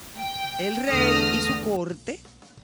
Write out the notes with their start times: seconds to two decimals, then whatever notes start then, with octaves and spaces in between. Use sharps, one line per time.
0.18 G5
0.87 E2 D3 A3 D#6 F6 A#6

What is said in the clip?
el rey y su corte,